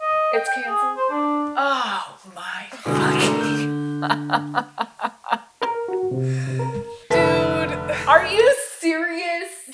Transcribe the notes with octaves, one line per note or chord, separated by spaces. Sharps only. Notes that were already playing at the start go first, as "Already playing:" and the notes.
D#5
G5
G5
G#4
C5
D4
G2 B2 D3 E3 G#3
A3 D4 A#4
D3 G6
A#4
F#4
C3
C3
A#4
F1 D3 B4 E5 A5 B6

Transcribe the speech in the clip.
It's canceled oh my fucking Dude, Are you serious?